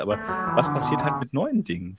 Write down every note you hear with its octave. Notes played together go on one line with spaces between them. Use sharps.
A3
F#3
E3
D3
B2
C#3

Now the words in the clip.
Aber was passiert halt mit neuen Dingen?